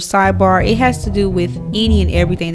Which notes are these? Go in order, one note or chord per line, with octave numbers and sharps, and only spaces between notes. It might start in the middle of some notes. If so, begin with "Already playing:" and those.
F#2
A2
F1
D#3
D#1
B2
E3
A#3
D#2
D1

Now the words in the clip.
sidebar. It has to do with any and everything